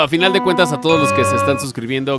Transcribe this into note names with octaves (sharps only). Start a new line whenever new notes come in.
B3
G2 C#4 D#7